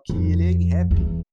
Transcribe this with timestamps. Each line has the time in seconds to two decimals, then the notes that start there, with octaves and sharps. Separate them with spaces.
0.09 F2
0.91 E2